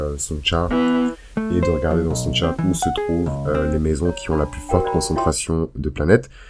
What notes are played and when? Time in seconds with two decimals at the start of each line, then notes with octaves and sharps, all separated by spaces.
0.70 E3 B3
1.37 A3
1.63 C5
1.91 F3
2.10 B1
2.44 C4
2.59 E3
2.82 F#5
2.97 G#4
3.26 C#2
3.55 C4
4.05 C#5 A#5
4.31 D4 A5 B5
4.69 F#4 G4 A#4 F5 G5
4.84 C5 D5 G5 A#5 B5
5.16 E4 F4 C#5 E5 G5 C6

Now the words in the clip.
son chart et de regarder dans son chart où se trouvent les maisons qui ont la plus forte concentration de planètes.